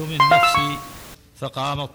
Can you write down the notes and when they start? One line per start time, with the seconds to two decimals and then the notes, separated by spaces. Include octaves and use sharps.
0.20 C6
0.31 F5
0.43 E6
0.55 C#6